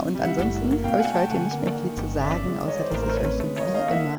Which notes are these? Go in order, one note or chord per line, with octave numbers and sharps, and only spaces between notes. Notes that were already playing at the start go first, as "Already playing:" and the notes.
Already playing: C3
G3
E5 F#5
A2
A#3
B2 F5 G5
F#5 G#5
A3
G5 A5
D3 F#5 G#5
A#3
D#3
D#3
C#3 D5 E5
G#3
D#3 C#5 D#5
C5 D5
A3 A#4 C5
A#4 C5
C3 B4 C#5
G#3
D#3 C#5 D#5
D#5 F5
A#3
E5 F#5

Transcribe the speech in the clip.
und ansonsten habe ich heute nicht mehr viel zu sagen, außer dass ich euch wie immer